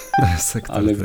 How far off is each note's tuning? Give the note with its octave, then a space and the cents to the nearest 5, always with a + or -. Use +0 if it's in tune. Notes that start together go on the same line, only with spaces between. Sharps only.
G5 +15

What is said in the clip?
Sektor ale to